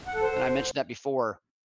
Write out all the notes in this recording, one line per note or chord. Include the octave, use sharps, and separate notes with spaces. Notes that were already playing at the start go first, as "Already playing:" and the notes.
F#5
A4
C5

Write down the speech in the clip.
and I mentioned that before.